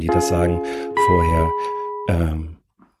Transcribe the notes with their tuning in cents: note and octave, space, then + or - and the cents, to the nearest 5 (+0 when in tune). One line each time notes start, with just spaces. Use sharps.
C#4 -15 F4 +0 G#4 +35
G#4 +0 B5 -5